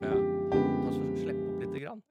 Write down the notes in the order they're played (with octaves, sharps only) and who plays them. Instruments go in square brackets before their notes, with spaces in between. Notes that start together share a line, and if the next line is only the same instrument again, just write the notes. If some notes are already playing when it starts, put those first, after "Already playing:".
Already playing: [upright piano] F#2 D3 F3 G#3 B3 [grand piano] G4
[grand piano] G4
[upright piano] F#2 D3 F3 G#3 B3 [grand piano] G4